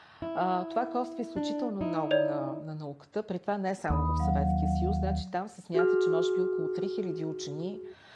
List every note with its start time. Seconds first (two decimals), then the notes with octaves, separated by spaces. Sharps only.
0.22 E4
1.36 D4
1.81 D#4 E4
2.11 C#5 D5 F7
3.90 D#2 B5 D#6
4.19 F#3 F5 F#5
5.75 F#4 G#4 F6